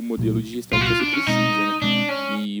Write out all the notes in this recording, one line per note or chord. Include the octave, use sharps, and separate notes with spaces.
C2 A#2 F#3
C2 A#2 F#3 F4
F#4
F4
D4
C#4
B2 G#3 C4 D#4
B2 G#3 C4 D4
C#4